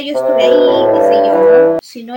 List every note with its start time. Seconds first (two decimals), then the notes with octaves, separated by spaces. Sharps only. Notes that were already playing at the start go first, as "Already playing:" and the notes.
0.15 C3
0.40 B2
0.67 A2
0.93 G2
1.32 E3